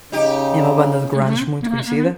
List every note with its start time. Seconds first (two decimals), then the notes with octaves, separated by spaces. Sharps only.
0.12 C#3 D#4 G4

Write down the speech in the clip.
é uma banda de grunge Uhum, muito uhum, conhecida.